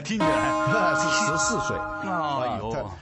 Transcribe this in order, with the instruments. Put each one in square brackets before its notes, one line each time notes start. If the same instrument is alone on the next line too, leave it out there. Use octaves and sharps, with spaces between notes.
[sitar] D#4 [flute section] G#5 D#6 F6 [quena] C6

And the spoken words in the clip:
听起来是十四岁哎呦他